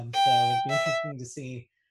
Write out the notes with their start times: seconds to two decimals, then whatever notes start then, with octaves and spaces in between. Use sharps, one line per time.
0.14 G5
0.70 E5